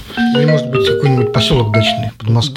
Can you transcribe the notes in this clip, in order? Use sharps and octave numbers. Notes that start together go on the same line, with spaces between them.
A#3
B4
D#5
G4
A#4
G5
G#4
A3
A#5
A3
F5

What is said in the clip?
Или, может быть, какой-нибудь поселок дачный под Москвой.